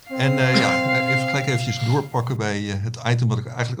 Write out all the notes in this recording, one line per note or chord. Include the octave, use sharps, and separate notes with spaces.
C4 F5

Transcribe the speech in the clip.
En eh, ja, eh, even gelijk eventjes doorpakken bij eh, het item wat ik eigenlijk